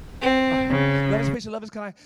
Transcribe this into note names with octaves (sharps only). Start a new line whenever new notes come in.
C4
C#3